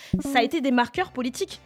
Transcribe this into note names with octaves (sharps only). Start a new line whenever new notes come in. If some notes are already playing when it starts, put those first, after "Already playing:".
F#3
D4
C#4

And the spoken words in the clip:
ça a été des marqueurs politiques.